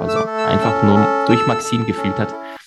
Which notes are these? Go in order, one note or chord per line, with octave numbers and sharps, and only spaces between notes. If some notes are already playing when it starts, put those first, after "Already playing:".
Already playing: A3
E6
D6
A4
E6
C#4 E6
A4
A4 E6
A4
C#4
E4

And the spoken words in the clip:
Also einfach nur durch Maxim gefiltert,